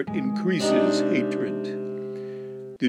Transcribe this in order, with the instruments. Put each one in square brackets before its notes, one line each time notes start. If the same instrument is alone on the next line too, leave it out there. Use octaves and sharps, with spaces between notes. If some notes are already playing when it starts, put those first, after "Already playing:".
[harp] G#3
[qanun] C3 D4 D#4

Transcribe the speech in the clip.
it increases hatred. The